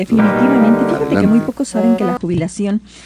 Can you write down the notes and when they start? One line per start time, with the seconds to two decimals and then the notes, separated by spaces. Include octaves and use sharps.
0.19 A#2 G3 A#3 D#4 G4 B4
0.33 B2
0.45 C3
0.58 C#3
0.70 D3
1.23 D#3
1.73 F#3
2.00 B3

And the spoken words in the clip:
Definitivamente. Fíjate que muy pocos saben que la jubilación,